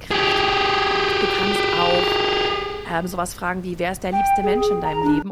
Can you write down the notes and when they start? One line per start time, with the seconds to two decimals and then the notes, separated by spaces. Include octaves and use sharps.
0.11 G4 G#4
4.12 G5
4.43 G#4
4.60 G#4
4.84 A#5
5.03 D4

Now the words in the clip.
kriegt. Du kannst auch ähm, sowas fragen wie, wer ist der liebste Mensch in deinem Leben